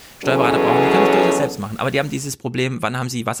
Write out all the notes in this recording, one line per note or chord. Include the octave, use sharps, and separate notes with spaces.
B2 E3 F#3 C#4 G#4 A4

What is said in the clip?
Steuerberater brauchen. Sie können es durchaus selbst machen, aber die haben dieses Problem, wann haben sie was